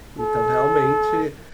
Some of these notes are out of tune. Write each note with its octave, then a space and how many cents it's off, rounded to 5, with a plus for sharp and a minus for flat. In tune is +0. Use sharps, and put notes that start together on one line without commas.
A4 -35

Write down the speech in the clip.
Então realmente